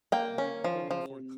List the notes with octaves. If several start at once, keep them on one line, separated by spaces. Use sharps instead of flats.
A#3 G5
C#4
F3
F3